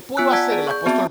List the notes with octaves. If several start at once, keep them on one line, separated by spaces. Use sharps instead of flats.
B3 F4 G#5 E6 F#6
D5 F#5 A5 E6 G#6 B6
G#4 D5
C#6 G6
B3 C4 F#4 E5 A5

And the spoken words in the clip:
pudo hacer el apóstol